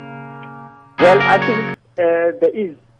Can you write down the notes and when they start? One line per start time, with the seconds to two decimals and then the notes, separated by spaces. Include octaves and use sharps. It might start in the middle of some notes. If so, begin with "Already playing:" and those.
Already playing: C#3 A#3
0.99 C#3 F#3 A#3 G#4
1.20 A#4
1.42 C#5